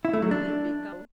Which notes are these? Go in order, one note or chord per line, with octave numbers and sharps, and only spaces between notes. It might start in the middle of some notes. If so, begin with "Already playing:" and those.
E4
A3
F#3
D4